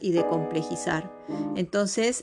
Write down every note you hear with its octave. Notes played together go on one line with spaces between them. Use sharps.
B3 D#4 G#4 D5
D#3 G#3 D4 F4